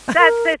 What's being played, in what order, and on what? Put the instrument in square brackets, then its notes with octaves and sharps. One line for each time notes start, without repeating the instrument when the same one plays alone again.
[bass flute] A#4